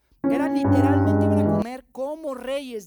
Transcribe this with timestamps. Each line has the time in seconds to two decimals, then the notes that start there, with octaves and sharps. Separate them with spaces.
0.24 C#4
0.64 G2
1.05 G#3
1.46 E3